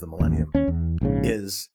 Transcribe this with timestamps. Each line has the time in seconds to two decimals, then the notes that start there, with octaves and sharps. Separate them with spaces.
0.20 A1 D#2
0.54 D#2 C#4
0.68 E2
1.01 A#1 G#2 C#3